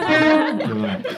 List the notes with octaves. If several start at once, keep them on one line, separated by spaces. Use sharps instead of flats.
D#4